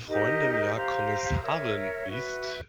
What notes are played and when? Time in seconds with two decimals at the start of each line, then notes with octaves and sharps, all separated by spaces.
0.08 D#4 G4 A#4 D#5
0.74 G4 C5 F5 A#5
1.42 A#4 C#5 E5
2.09 F#4 B4 E5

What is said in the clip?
Freundin ja Kommissarin ist